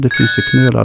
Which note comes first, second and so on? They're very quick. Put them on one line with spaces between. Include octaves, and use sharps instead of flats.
G#6 C#7 F#6 A6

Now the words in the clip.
Det finns ju knölar